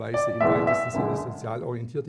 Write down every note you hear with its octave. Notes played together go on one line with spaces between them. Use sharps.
D5
F#1 E2 B2 G#3 E5
E5
F#1 F#2 D3 G#3